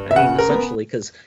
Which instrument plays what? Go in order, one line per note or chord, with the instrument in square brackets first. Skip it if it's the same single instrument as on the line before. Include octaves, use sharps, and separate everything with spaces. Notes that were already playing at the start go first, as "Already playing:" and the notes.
Already playing: [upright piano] G2
E5
C#3 F#5
A#4
B3